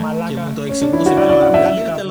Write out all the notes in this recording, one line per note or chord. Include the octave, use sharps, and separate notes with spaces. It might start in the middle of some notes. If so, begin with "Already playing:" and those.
Already playing: A3
C#4
D4
E4
F#4
D5
D5
F#5
E5
E5